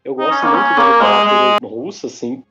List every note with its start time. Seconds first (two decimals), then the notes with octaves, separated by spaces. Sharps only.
0.19 D#4
0.31 C#4
0.43 A#3
0.54 C#4
0.78 A#3
1.01 G#3
1.24 G#3